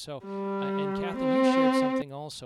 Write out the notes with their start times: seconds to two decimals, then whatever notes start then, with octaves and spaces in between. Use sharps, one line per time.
0.25 G3
1.18 C4